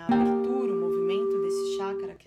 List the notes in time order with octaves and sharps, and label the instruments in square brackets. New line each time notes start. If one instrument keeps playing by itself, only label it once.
[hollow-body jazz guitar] A#3 G5 [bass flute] G4